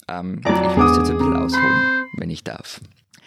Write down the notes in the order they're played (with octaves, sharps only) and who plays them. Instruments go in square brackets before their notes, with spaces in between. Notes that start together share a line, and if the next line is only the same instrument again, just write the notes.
[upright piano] F2 F#3 [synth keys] D5 A#5
[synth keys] E2 G#2 [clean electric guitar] B3 D4 F#5 [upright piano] G#4 D6 D#6
[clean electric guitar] C4 A#5
[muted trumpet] C5 [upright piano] B5 C7 [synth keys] C6